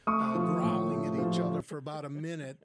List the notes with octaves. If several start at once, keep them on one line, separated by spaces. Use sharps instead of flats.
A3 C#6 D#6
F3
A2
A3
F3